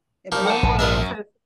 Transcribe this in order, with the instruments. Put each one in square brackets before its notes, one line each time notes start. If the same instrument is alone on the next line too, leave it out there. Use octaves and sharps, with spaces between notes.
[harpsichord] F3 A#3 D#4
[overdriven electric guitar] F#5 A5
[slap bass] A#1 G#2
[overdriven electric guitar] F3 D4 [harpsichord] A#4 D#5 E5
[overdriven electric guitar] F#2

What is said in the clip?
הם מה היום, כל אה, הנושא?